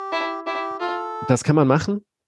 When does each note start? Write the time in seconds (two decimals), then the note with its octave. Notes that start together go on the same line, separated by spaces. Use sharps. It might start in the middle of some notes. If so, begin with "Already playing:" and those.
Already playing: G4
0.12 E4
0.46 E4 G4
0.80 F4 A4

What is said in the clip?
Das kann man machen,